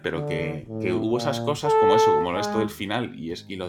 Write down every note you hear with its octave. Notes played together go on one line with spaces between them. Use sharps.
D3
A2
A#2
A4
G#3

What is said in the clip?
Pero que, hubo esas cosas como eso, como esto del final y, es, y lo